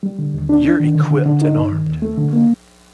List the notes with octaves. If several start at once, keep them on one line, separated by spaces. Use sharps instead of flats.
G3
D3
D#2
D4
D4
D#3
D3
D3
D3
D#4
G2
D#3
D#2
A3
D3
A#3